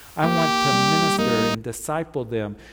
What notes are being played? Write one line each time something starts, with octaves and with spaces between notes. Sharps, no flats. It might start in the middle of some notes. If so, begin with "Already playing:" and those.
A#3 G4
G3
A#3 D#4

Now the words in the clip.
I want to minister and disciple them